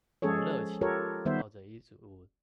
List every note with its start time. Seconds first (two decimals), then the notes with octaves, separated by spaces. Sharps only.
0.22 F3 G#3 C#4 G#4 A4 C#5
0.81 F4 G4 A4 A#4 C#5
1.25 D#3 G3 B3 C5 E5